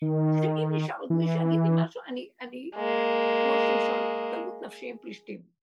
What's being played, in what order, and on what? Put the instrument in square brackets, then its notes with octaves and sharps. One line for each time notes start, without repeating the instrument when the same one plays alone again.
[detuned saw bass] D#3
E3
[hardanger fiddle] G#3 A#3